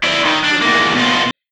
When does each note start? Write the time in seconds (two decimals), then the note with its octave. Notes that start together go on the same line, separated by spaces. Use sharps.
0.04 E4 D5
0.25 D#3
0.44 D4
0.62 E2 A#3
0.96 B2 F4